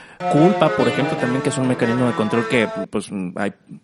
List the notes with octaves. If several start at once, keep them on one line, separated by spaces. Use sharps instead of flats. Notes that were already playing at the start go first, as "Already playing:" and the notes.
F3
F3
G#3
D4
D#3
A3
E2
F#3
E3
A3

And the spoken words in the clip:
Culpa, por ejemplo, también que es un mecanismo de control que, pues, hay